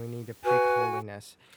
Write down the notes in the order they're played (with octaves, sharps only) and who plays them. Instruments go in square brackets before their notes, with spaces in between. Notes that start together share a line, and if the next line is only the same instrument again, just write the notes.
[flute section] F#4 G#5 [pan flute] B4